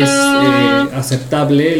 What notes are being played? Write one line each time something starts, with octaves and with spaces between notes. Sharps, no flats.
C#4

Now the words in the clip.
es eh, aceptable